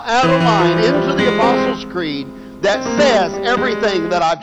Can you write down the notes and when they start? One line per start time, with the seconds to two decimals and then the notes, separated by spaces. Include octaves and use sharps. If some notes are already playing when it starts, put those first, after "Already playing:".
0.23 E3
0.40 E3
0.59 F3
0.76 F3
0.94 G3
1.19 G#3
1.42 C4
2.74 C4
2.86 A#3
2.97 G#3
3.10 G3
3.34 G3
3.57 G#3